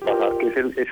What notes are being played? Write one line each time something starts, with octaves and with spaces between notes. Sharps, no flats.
F4 G4 A#4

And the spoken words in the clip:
pasar, que es el, es